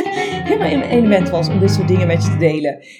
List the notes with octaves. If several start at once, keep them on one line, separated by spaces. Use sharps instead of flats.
G4
D3 F#4
F2 F#4
D3 F4
F2 F4
D3 F4
F2 E4
D3 C#4
F2 C#4
D#3
G#2 A3
D#3 G#3
G#2 G3
D#3 G3
G#2
D#3 G3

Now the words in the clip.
helemaal in mijn element was om dit soort dingen met je te delen.